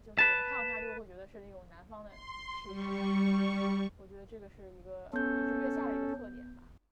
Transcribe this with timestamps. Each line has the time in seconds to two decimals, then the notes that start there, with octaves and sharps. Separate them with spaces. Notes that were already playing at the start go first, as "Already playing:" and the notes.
0.19 B4 A5
2.08 C6
2.67 G3 C#6
5.13 B3 C#4 A4 G6